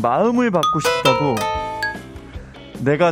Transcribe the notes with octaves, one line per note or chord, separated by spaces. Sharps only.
D#6
B4 C5 E5
A#4 C5 B5 E6
A4 D#5
G#6